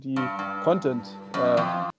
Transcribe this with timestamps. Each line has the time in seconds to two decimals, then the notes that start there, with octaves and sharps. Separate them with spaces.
0.16 G2
0.39 G2
1.34 F#2
1.57 F2